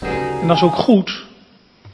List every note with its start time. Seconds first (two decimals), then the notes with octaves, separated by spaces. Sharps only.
0.02 D2 C#3 F#3 G3 D#4 G#4 A4 B4
0.50 G#5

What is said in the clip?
En dat is ook goed.